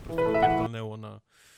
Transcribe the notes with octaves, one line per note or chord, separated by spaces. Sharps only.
E3
B4
A2 A4
E5
E3 F#5